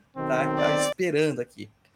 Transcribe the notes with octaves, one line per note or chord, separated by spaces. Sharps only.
B1 B2 D#3 C4
D5